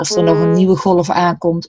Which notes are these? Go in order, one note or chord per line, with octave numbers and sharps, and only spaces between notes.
G#3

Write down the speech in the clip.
of er nog een nieuwe golf aankomt.